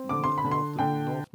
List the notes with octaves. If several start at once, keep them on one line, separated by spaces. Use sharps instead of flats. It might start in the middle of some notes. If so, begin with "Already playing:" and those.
Already playing: C4
D3 D6
C6
B5
D3
C6
D3 G5